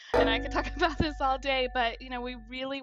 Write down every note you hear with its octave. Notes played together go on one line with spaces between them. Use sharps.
G1 C#4 E4 B4 F#5 A6